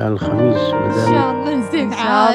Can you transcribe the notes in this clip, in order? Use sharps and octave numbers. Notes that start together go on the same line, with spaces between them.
G2 D#3 D5
D5
C5
A#4
C5
A#4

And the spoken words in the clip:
عن الخميس ما إن دام شاء الله نزيد إن شاء